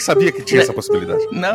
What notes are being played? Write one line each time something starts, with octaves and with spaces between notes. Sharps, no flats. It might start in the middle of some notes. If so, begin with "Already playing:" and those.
G4
G4
G#4
A4